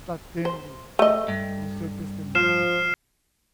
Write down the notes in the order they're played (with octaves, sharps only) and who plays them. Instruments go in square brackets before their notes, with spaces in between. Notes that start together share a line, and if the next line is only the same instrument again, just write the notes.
[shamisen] C5
A3 D#5
[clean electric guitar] G2
[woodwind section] F3 [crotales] F6 C7 E7